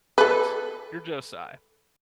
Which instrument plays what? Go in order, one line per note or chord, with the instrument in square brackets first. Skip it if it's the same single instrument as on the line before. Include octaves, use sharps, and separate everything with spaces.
[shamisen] A4 B4